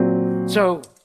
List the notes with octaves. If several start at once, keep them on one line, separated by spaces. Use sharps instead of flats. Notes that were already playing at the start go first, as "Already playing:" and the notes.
Already playing: A#2 F#3 C4